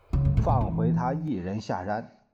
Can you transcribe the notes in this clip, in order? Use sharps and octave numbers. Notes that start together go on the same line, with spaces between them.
C#3
F#2
A2
C#3
E3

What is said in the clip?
放回他一人下山。